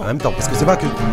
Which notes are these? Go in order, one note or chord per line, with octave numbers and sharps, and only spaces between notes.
F#3
E2 C3 D#3
G3 F#4 G#4
D#4
F3 A#3
A2 C#3 G3